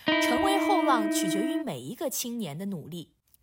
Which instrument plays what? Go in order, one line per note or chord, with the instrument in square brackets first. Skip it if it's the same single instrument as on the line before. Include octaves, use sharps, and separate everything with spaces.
[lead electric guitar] D#4 E4